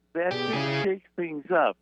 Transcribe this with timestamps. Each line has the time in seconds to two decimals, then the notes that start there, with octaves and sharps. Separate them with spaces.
0.31 B2 G4 G#4 D5
0.54 C#3 C#4 E4 G#4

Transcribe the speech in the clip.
that did shake things up.